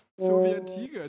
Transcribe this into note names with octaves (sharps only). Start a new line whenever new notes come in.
F#3